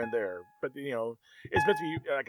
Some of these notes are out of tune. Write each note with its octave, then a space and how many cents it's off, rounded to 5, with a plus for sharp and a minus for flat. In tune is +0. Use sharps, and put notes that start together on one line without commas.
G#5 +10
G#5 +35